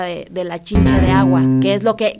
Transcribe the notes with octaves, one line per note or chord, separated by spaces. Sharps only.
F2
C3
E2
C3